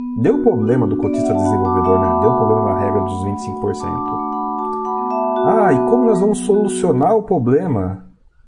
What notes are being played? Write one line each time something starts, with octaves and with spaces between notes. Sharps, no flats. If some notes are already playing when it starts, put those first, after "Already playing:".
Already playing: B3
F#4
D4
B3 D5
E5
F#5
A5
F#4 F#5 B5
A5 D6
A3 E5 A5
F#5 B5
F#4 F#5 B5
A3
A3
F#4
D4 A5 D6
D6
F#5 B5
A3
F#5 B5
F#4 A5 D6
F#5 B5
B3
E5 A5
F#4
B3
F#3
F#4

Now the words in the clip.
deu problema do cotista desenvolvedor, né? Deu problema na regra dos 25%. Ah, e como nós vamos solucionar o problema